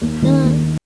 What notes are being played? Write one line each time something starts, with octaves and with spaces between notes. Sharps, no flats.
D#2
D#3 G#3 D#4
D#2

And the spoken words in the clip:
嗯。